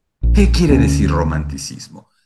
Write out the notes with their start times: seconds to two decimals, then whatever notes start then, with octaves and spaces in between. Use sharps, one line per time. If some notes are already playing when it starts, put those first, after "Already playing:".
0.23 A#1
0.69 D2 A3 C#4